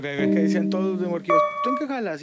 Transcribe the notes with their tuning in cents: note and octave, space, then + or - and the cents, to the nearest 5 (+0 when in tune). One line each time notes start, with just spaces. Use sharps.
G3 +0 D#4 +0
D5 +30 C#6 +35